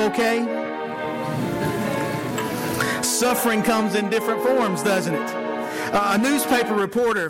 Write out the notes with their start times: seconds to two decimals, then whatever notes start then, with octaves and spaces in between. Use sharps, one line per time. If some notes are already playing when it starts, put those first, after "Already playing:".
Already playing: C#4 F#4 A4
0.46 A#3 D#4 G4 C#5
0.92 C5
1.38 D4 F4 A4
1.84 C#5
2.31 B3 E4 A4
2.77 C#5
3.23 A#3 D#4 G4 C#5
4.16 A#3 D4 F4 G#4 C5
4.63 C5
5.09 A#3 D#4 F#4 A4 C#5
6.01 A#3 D#4 F#4
6.47 G5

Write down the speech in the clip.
okay? Suffering comes in different forms, doesn't it? Uh, a newspaper reporter